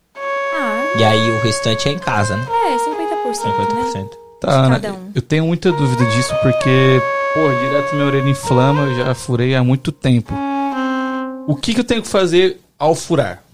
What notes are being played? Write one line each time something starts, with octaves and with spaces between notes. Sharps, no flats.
C#5
C5
A#4
G#4
A#4
A#4
C#5
D#5
C#5
A#4
C5
C#4
C4